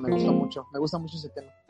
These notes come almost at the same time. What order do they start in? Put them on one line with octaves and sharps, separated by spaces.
F3 F4 A#3 G#3 C4